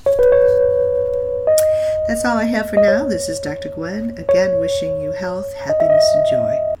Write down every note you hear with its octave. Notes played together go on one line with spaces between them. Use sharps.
C#5
B4
C#5
D#5
D#5
C#5
C#5
D#5
E5
D#5